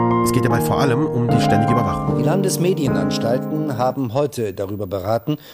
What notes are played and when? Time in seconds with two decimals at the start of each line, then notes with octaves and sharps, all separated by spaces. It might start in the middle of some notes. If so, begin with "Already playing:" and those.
Already playing: A#2 F3 A#3 A#5 C6
0.11 C6
0.50 D#3 A#3 G#5
1.28 D3 G#3 C4 F5
1.43 F5
1.48 G5
1.68 C6
1.88 D6
2.07 D3 G3 A#3
2.86 D3 G#3 C4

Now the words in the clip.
Es geht dabei vor allem um die ständige Überwachung. Die Landesmedienanstalten haben heute darüber beraten,